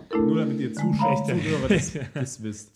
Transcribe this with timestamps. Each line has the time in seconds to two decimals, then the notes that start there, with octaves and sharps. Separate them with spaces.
0.11 A3 D4 E4 A4 A#4
0.77 D3 G#3 A3
0.99 C#5 F5 A#5 B5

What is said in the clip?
Nur damit ihr Zuschauer, Zuhörer das, das wisst.